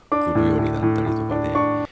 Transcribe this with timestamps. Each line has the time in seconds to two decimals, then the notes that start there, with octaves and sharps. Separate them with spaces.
0.12 D4 D6
0.35 A2
0.59 A2
0.83 A2
1.06 A2
1.31 D4
1.55 D4 C#6